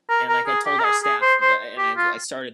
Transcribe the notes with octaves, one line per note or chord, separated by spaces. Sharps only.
A#4
A#4
G#4
G4
A#4
G#4
G#4
C5
C5
G4
F4